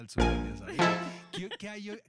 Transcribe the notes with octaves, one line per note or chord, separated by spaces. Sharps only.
A#1 A#4 G#5
F3 G#3 E4 A4